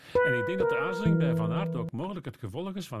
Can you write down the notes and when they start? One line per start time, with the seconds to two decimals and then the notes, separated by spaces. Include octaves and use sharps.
0.15 B4
0.60 A#4
1.06 E3